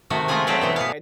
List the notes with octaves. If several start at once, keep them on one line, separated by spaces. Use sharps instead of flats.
C3 D#3 A3 F#4
G#3 A3 D#4 F4 G#4 G#5
F#3 A3 C4 A4 B4
B2 E3 B3
B3 F5